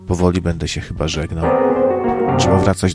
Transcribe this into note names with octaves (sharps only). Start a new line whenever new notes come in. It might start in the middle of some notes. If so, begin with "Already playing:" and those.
B3 C4 G#4 A#4 D5
C5
F#4
A#3 F#4
F#2 C3 G4 F5
D4 D5